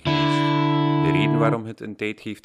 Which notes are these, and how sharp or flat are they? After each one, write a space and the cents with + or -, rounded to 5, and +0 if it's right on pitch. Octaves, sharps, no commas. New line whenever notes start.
D3 +0 E4 +0